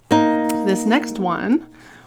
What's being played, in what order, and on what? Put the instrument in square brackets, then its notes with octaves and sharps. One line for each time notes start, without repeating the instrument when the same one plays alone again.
[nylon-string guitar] A#3 D#4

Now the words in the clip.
This next one